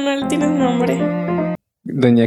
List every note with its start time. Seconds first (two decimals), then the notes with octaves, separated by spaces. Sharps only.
0.21 F3 C4
0.41 C4
0.60 C4
0.80 A#3
0.99 D4
1.28 F4
1.38 D#4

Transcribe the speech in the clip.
no le tienes nombre. ¿Doña